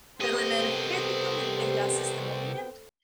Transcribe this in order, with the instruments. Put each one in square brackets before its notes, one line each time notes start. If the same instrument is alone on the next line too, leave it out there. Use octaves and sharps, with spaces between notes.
[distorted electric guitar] C2 D#5 [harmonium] B3 C4 G5 [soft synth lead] G4 [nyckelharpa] A4 C5